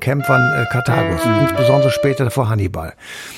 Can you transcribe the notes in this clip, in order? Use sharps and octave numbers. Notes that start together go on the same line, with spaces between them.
F5
E3
E4
D5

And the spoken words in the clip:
Kämpfern äh, Karthagos, mhm. insbesondere später vor Hannibal.